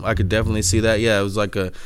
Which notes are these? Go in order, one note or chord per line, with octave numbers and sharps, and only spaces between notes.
F2
F#2
F2
F#2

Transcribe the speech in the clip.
I could definitely see that. Yeah, it was like a.